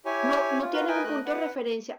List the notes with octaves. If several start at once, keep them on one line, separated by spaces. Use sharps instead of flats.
E4 G4 C#5 G#5
F4
F4 F#4 A#4 B4
D#4 A#4 B4 D#5 G5 G#5
A3 D#5 F#6
B4 F#5